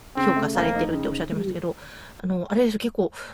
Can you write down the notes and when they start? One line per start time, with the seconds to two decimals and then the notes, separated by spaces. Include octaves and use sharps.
0.16 C#3 C4
0.36 A3
0.55 F2 A#3
0.75 D#4
0.94 C#3